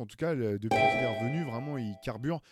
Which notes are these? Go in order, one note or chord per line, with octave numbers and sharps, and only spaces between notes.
E5 F#5 G5